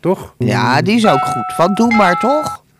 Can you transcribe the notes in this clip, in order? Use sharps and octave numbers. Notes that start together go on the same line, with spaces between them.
B2
F#5 E6
G#5 E6 C7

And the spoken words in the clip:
toch? Ja, die is ook goed. Van doe maar toch?